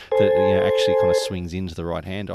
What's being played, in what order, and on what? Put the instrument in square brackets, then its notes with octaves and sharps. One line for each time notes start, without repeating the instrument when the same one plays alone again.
[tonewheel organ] A4 C5 G#5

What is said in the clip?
that you know actually kind of swings into the right hander.